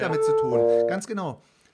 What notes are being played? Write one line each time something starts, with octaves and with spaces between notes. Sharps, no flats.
A4
A#2